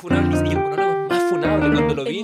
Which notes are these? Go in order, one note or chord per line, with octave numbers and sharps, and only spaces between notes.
F2 D3 F3 C4
D#4
G4
G4
F4
D#2 D#3 D#4
D4
A3
A#3